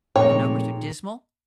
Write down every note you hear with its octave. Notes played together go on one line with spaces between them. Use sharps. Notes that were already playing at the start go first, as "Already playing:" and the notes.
F1 A#2 G#3 D#4 C#5 G5